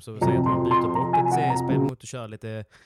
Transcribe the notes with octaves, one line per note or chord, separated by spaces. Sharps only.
F2 C3 F#3 A#5
C6
C6
A#5
G#5
F#5
A#5
C#3 F#3